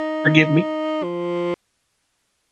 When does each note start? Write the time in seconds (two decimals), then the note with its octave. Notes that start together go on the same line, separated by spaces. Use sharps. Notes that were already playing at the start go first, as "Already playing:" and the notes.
Already playing: D#4
1.03 F3